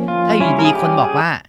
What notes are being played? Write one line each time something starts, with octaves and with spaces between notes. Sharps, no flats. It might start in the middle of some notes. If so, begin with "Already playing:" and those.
Already playing: F3 A#3 C#4
F4
G3 C#4 E4
A#4
G#4
G4
G#4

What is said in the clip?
ถ้าอยู่ดีๆคนบอกว่า